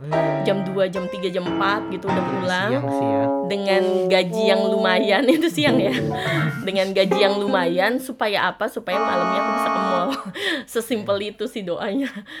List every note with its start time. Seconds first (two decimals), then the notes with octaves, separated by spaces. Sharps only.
0.11 C#4 E4 G4 A#4 D#5 E5
0.95 C5
1.46 D#1 F#2 E3 F#7
2.07 F#2 A#2 D#3 F#3 C4 D#4
2.83 C#3
3.68 F#3
4.32 A3
5.67 C3 D#3 E3 A3 A#3 C4
5.80 G4 A#4
5.96 F2 A2 D3 C#5
6.10 F5 F#5 B5
6.25 E5 C#6 F#6 A#6 C7 C#7
6.37 E6 F6 G6 A#6
7.11 C4 G4 G#4 C5
7.48 C4
8.91 A3 A#3 C#4 D#5 C#6 F#6